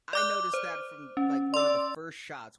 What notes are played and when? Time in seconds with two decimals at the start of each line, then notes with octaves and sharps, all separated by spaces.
0.13 D5 D6 F#6
0.54 C5
1.17 C#4
1.54 D5 C6 E6